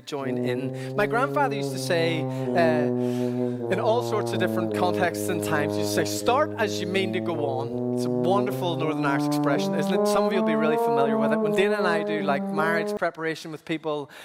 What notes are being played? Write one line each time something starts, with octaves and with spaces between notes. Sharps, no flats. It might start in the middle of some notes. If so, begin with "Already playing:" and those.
B2
C3
C#3
C3
B2
A#2
A2
G#2
G#2
G#2
G#2
A2
A#2
B2
C3
D3
G3
G#3
A3
A#3
A3
G#3
G3
G#3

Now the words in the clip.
join in. My grandfather used to say, uh, in all sorts of different contexts and times, he used to say, start as you mean to go on. It's a wonderful Northern Irish expression, isn't it? Some of you will be really familiar with it. When Dana and I do like marriage preparation with people,